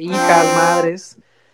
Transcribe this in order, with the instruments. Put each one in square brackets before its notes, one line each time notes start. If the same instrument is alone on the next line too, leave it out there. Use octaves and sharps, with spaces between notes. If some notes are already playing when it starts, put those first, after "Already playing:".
[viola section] F3 D4 G5 [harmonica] C4